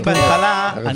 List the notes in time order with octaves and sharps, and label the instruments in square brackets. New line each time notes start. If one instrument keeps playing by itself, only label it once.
[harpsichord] D4 F#4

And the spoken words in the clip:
בהתחלה,